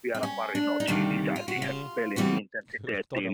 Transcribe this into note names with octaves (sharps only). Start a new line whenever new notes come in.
C4
C#4
D4
D#4
D2 C3 D#3 G3 A#3 D4
F4
F#4
F4
C#3 E3 G3 C4 F#4